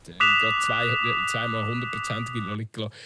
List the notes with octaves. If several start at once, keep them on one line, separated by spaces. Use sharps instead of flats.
D6 D#6 F#6 B6 E7 F7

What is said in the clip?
gerade zwei, zweimal hundertprozentige liegen